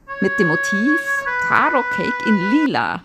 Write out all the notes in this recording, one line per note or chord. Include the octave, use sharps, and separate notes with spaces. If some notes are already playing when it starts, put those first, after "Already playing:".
C#5
C#5
B4